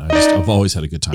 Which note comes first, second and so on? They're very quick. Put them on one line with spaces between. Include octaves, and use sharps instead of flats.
D#5 D#4 D5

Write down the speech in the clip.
I just I've always had a good time.